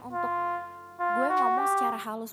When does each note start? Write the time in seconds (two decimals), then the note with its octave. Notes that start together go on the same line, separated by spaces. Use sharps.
0.13 F4
1.00 F4
1.29 F#4
1.58 G4